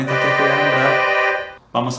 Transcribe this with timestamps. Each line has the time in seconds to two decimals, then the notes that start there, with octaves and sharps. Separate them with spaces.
0.07 G4 B4 C5 D5 D#5 G5